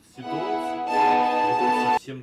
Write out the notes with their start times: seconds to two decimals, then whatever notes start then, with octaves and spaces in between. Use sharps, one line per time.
0.20 B3 E4 G#4 F#5
0.88 B3 D#4 G#4 A5
1.23 A5
1.58 B3 F#4 A4